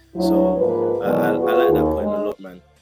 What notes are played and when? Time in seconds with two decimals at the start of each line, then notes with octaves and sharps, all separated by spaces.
0.16 D2 F#3 E4
0.57 G#2 F3 A#3 B4
1.03 E2 B2 D#3 F#3 G#3 D5
1.40 F4 F#4 G#4 B4
1.69 D#2
2.00 G#3